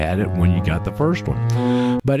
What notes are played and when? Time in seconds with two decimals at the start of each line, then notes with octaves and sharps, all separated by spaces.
0.13 F#2
0.55 G#2
0.98 G#2
1.25 A#2
1.54 B2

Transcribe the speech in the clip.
had it when you got the first one. But